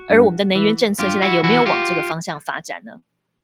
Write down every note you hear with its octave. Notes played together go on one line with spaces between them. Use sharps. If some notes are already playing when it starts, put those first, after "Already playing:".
Already playing: F#4
G2
E3
G2 F4 G4
E4 F#4
E3 E4 F#4
F4 G4